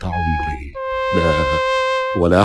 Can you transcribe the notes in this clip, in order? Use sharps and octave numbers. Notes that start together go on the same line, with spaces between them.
G#5
C5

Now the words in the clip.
عمري لا ولا